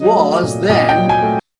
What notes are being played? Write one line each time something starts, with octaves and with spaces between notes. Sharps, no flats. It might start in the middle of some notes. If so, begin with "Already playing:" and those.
Already playing: F#3 D#5
A3
A#2
A#2 D#5
G5
F#3
G#5
A3